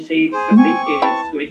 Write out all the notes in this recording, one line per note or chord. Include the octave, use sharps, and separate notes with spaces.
G#4 C5
C4 G#5 C#6
D6
E4 B4 G5 A5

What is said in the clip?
say, it's, a it's going